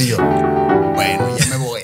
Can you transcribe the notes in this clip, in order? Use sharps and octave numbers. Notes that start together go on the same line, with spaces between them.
E2 D3 A3 F#4
G4
F#4
G4
G2 E3 G3 F#4
G4
G4
G4
B2 B4